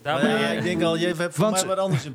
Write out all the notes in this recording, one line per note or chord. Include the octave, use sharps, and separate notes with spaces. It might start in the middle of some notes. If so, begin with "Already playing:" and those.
A3
E3